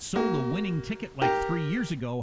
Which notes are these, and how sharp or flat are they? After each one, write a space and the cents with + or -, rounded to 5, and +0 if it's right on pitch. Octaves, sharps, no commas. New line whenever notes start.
A#3 +0 F#4 +45
G4 +0 A#4 +0 G5 +0